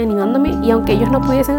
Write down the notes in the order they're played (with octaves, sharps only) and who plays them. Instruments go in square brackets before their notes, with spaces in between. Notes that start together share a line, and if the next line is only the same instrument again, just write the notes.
[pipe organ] G3 C#4
[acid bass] C3